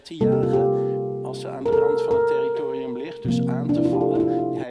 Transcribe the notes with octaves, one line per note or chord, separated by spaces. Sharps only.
C3 G3 A#3 A4
G4
F4
G4
A#4
A4
A#4
C3 F3 A#3
D4
E4
F4
G4
A4
E4
F4
E4